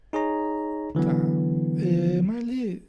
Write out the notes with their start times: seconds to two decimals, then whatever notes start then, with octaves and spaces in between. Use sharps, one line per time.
0.13 D#4 G#4 C#5 A#5
0.95 D3 E3 F#3 B3